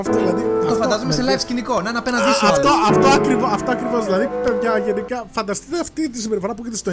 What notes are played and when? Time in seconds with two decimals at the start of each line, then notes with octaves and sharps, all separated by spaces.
0.05 A2 G#3 B3 E4 A4
0.41 A4
2.18 C#5
2.41 C#5
2.65 E4
2.84 G#4
2.88 G#2 D#3 F#3 A3 E4 F#4
3.13 G#4
3.60 E5
3.83 E5
4.06 C#5
4.30 B4